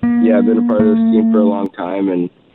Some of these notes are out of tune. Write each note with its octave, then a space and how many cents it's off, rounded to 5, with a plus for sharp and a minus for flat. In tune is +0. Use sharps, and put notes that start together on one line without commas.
A#3 +40
A3 +45